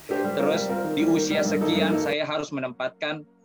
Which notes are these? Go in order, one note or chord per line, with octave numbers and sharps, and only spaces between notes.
A3 D4 G4 C5
G3
C4 F4 A#4
G3
C4 F4 A#4
D#3
G3 A#3
D#3
G3 A#3
G2
D#3 A#3 D#4 A4
G2
D#3 A#3 D#4 A4